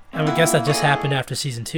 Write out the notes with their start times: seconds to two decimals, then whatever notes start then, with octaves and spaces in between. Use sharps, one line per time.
0.13 A#3 C4 C#4 D#4 E5
0.27 E4 F4 G#4 F#5 G5
0.67 D4 E4 G#4 A4 C#5 D#5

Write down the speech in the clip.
I would guess that just happened after season two.